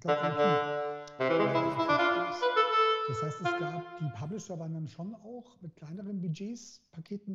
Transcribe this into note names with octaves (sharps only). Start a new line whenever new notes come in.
D3
D3
D3
C3
E3
G#3
E4
E4
D4
F4
B4
A4
A4
F4